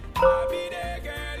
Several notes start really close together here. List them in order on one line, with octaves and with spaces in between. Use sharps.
B5 A#5 C5 D6